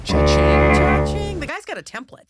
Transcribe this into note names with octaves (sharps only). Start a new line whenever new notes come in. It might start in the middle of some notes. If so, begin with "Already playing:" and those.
D2